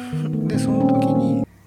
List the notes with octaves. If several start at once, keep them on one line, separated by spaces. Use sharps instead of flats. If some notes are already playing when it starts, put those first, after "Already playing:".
Already playing: B3
D#3
A3
A#2 C4
C4
G3
C#4
A#2
A#3